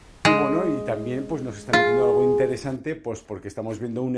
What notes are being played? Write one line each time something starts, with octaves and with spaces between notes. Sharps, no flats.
G#3
F4 G#4